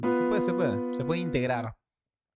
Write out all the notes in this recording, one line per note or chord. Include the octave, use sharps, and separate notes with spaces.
B3 F4 B4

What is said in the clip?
Se puede, se puede. Se puede integrar.